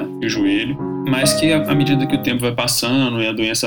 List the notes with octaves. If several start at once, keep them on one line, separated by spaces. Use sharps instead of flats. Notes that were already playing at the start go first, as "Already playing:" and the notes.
Already playing: C#3 F#3
C#2
C#3 F#3
G#2 D#5
D#3 F#3
G#2